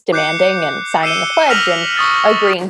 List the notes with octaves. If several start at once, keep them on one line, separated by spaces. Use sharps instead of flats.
D6 F#6 G6 C7 C#7
E6 C7 C#7 D#7 E7 G7
E6 F6 A#6 B6 F7 F#7
C#6 D#6 A6